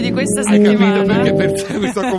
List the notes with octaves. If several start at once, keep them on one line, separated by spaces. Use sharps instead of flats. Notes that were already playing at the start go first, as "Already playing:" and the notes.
Already playing: A#1 A2 F#3
G#3
G#3
G3
G1 F2 C3 D#3 G3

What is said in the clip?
di questa Hai settimana. capito perché per sé mi sono